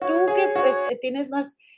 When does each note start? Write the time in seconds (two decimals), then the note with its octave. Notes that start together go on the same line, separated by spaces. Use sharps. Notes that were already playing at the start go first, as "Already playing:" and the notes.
0.01 F#4 C#5
0.28 G#4
0.56 F#4